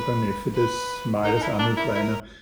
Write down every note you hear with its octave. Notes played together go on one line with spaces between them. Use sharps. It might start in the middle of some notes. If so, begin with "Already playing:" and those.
Already playing: B4
B4
D#4 A#4
D#4
E4
D4
E4
E4